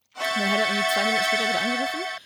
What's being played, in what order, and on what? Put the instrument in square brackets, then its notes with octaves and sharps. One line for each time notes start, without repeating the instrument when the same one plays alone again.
[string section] E5 F#5 C#6 G6 A6 C#7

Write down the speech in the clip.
Und dann hat er irgendwie zwei Minuten später wieder angerufen